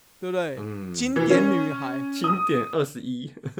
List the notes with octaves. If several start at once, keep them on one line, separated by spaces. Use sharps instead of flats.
E3
C#4
D#6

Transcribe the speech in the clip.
对不对？嗯，经典女孩，经典二十一，